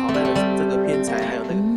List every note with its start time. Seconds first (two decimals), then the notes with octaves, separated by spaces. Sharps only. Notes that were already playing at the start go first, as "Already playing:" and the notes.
Already playing: C4
0.08 A3
0.14 G3
0.25 A3
0.35 G3
0.93 C4
1.07 A#3
1.21 A3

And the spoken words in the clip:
好，那个这个偏财还有那个